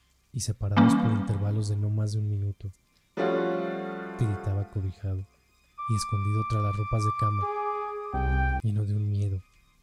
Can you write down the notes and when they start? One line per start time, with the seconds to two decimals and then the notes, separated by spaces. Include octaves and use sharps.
0.77 E3 G3 A#3 C#4
3.17 F3 G3 A3 C#4 F4 F#4
5.79 D6
7.43 G#4
8.14 C2 G5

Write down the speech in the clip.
y separados por intervalos de no más de un minuto. Tiritaba cobijado y escondido tras las ropas de cama, lleno de un miedo,